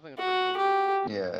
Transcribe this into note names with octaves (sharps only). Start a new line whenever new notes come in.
F#4
G4